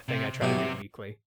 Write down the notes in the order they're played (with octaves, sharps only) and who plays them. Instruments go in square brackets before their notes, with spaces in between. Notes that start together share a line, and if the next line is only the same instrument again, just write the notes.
[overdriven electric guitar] C3
[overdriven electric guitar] B2 [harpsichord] F#3 B3 E4 G4 B4
[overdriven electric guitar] C3